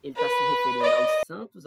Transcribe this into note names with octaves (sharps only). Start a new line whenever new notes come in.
B4
D#5